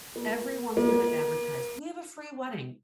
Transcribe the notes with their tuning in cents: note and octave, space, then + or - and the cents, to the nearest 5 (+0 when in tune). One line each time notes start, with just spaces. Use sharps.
A#3 +40
A#3 +35